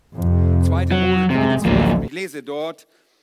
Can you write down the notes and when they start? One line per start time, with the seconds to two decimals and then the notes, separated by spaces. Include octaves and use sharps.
0.16 F2 C3
0.91 F#3
1.30 F#2 C3 G#3
1.65 A1 D2 F3 F#3 A#3